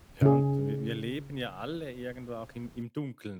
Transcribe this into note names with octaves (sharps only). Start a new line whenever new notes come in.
C#3 G#4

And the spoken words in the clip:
Ja, und wir, wir leben ja alle irgendwo auch im, im Dunkeln.